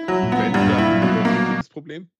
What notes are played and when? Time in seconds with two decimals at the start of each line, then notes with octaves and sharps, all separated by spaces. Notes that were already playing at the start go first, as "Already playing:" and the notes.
Already playing: E4
0.08 F#3 G3
0.23 A#2 A#3
0.32 B3
0.39 G3
0.54 G2 G3
0.66 A#2 A#3
0.78 G3 E4
0.90 F#3
1.02 B2 G3
1.25 A#3